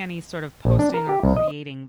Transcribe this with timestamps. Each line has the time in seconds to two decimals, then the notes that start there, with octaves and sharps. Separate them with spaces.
0.65 A#1
0.79 D4
0.94 A#4
1.09 G4
1.23 C2
1.36 D#5